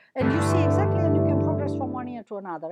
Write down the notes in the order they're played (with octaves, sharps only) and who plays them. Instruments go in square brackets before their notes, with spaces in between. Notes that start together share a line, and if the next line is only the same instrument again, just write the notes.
[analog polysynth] G2 D3 E3 A3